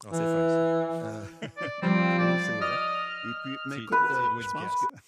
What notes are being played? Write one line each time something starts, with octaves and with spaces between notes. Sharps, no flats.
E3
D5
F3 G3 C4
D5
D#5 F6
B4